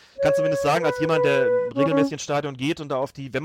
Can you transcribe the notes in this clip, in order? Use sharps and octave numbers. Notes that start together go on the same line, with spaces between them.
C#5
A#4
B4
B4
C#4
C#4